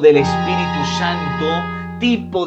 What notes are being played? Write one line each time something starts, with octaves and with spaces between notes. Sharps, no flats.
F2 G4 G#4 G#5 A#5 B5